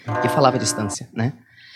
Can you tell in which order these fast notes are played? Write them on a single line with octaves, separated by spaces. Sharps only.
D3 F3 B2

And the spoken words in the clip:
que falava distância, né?